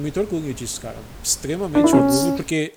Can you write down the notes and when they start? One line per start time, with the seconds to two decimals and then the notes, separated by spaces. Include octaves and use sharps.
1.75 D4
1.84 E4
1.93 C#4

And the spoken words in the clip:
muito orgulho disso, cara. Extremamente Putz. orgulho, porque